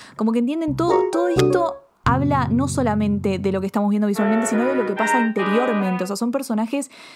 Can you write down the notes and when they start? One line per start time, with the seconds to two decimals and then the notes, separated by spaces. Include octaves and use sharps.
0.68 C2
0.88 F4 F#4 G#4 A#4 A#5 C#6
1.13 B4 C#5 G5
1.36 C2 D4 F#4 G4 A4 D#6
1.50 C#5
2.06 F#2 A#2 C#3 C4
4.16 C#3 A3 F#4
4.51 B2 D#3 B4
4.95 G2 G#3 G5 A5 A#5
5.37 G#3 D4 G4 G#4 B4 D#5
5.80 B3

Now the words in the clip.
como que entienden todo, todo esto habla no solamente de lo que estamos viendo visualmente, sino de lo que pasa interiormente. O sea, son personajes